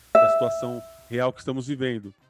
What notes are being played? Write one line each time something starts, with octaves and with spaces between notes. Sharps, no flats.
E5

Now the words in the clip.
Da situação real que estamos vivendo,